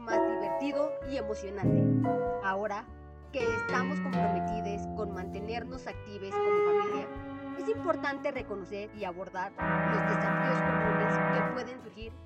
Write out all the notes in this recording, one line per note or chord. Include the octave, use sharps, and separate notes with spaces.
E4 F#4 C#5 E5 G#5 A#5
C#5
A#2 D#3 G#3 C4 D4
B4 F5 B5
A#4
F#3
F2
G#4
C#4
E3 F#3 G3 B3 D#4